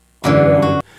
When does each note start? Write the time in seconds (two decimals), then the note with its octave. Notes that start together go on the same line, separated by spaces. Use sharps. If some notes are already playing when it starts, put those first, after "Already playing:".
0.24 F#2 D3 E3
0.62 F#4